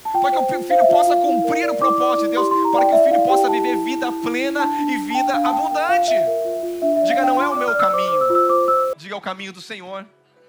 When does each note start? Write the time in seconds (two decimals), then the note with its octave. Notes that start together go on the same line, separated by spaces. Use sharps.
0.05 A5
0.14 F4 G5
0.32 C5
0.51 F4
0.69 C5 F5
0.81 E5
0.89 F4 F5
1.07 F4
1.25 E4
1.44 A#4
1.63 D5
1.82 E4 D6
2.00 D5
2.18 E4
2.37 G4 C6
2.51 E4 C6
2.65 A#5
2.73 D5 G5
2.92 D5 E5
3.10 E4 F5
3.29 G4 G5
3.48 E4 A5
3.66 E4
3.85 E4
4.04 E4
4.22 E4
4.40 E4
4.59 D4 A5
4.78 D4
4.96 D4
5.10 A5
5.15 D4 G5
5.34 D4 F5
5.47 A5
5.52 D4 G5
5.71 A#4 G5
5.89 F4 F5
6.08 F4 E5
6.27 A#4
6.45 F4
6.63 F4
6.82 D4 E5
6.96 D5 E5
7.10 F5
7.18 D4
7.23 G5
7.37 F4 C6
7.51 D6
7.56 D5
7.68 F6
7.75 D5 E6
7.93 C5 D6
8.08 C5 D6
8.21 E6
8.30 F4
8.35 E6
8.49 C5 D6
8.68 C5 E6